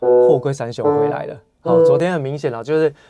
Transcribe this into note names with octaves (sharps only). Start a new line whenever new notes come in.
B2
D3
E3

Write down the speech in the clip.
货柜三雄回来了。好，昨天很明显了，就是